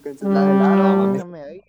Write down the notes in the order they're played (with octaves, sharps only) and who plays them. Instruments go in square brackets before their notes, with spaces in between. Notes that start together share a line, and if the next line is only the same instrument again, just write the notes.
[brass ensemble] G3